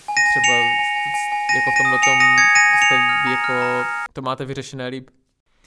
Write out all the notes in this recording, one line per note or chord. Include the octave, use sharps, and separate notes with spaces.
G#5
A#6 D#7
G#5
G#5 C#7 F7
G#5
G#5
G#5
G#5
G#5
G#5 A#6 D#7
G#5
A#6 D#7
D#6
G#5 C#7 F7
D#6 A#6 D#7
D#6 G#6 C#7
G#5 A#6 D#7
G#5
C#7 F7
D#6
F6
A#5
F6
A#5
F6